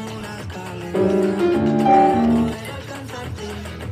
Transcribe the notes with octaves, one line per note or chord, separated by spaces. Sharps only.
F#3 G3 D#4 G#4
F4
D2
F#3 D4 E5 G5
D#2